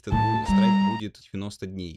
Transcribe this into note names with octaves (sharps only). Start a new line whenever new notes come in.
A2 A3 A5
G3 A#5